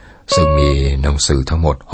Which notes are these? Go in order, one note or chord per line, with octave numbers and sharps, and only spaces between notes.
C#5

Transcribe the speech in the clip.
ซึ่งมีหนังสือทั้งหมด